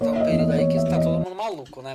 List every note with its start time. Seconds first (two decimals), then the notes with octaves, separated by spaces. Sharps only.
0.01 A#3 C#5
0.16 E5
0.20 D#5
0.30 E2
0.39 D#5
0.58 E2 C#5
0.77 E5
0.87 E2
0.97 D#5